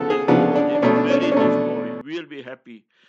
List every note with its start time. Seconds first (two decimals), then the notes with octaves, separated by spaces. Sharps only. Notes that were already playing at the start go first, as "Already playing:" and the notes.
Already playing: C#3 F3 B3 A4
0.10 G#4
0.28 C#3 F3 B3 D4
0.55 D4
0.75 D4
0.82 B2 A3 C#4
0.96 D4
1.10 C#4
1.23 D4
1.32 C#4
1.37 B2 A3 D4